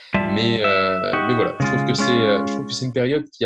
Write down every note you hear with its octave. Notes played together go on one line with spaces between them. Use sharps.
G3 F4 E5 A5
E5
D#4 F#4 G4
C#3 G#3 F4
G#3 C#4 F4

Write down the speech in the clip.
Mmh. Mais, euh, mais voilà, je trouve que c'est je trouve que c'est une période qui